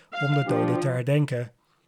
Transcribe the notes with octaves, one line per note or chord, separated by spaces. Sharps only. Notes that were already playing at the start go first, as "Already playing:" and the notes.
F5
F3 D4 G4